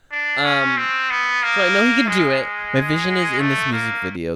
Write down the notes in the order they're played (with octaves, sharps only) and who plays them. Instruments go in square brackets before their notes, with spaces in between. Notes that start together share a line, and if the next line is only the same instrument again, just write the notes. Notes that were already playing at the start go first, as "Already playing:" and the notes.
[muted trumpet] D4
C#4
C4
B3
A#3
G#3
A3
A#3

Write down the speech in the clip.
Um, so I know he can do it. My vision is in this music video.